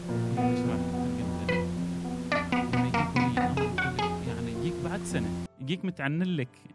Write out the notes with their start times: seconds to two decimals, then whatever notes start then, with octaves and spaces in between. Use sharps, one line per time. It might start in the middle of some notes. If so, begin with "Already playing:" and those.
Already playing: F3
0.09 A#2
0.37 B3
0.65 F2
0.93 B3
1.21 F2
1.48 F3 B4
1.76 F2
2.04 B3
2.32 F2 D4
2.52 B3
2.60 F#3
2.73 B3
2.88 F2
2.94 A#3
3.16 D3 B3
3.37 B3
3.43 F2
3.57 G#4
3.71 F#3
3.78 F#4
3.99 F2 G#4
4.26 A#3
4.55 F4
4.83 F3
5.10 F2